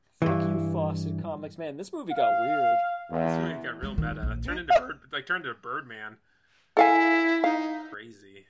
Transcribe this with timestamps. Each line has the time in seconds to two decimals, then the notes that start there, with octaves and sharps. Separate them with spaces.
0.22 G2 E3
2.12 F5
3.11 E2
3.83 G#3
3.98 D#3
4.23 A#1
6.77 E4 A4 F5 G#5
7.44 D#4 F5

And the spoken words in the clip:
Fuck you, Fawcett Comics. Man, this movie got weird. This movie got real meta. Turned into bird, like turned into Birdman. Crazy.